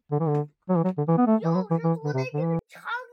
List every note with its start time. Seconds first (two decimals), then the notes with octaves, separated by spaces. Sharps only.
0.11 D3
0.20 E3
0.28 D3
0.70 F#3
0.77 E3
0.84 F#3
0.98 D3
1.08 E3
1.18 B3
1.27 A3
1.44 E3
1.55 F#3
1.71 E3
1.84 E3
2.04 D3
2.13 C3
2.34 D3
2.42 E3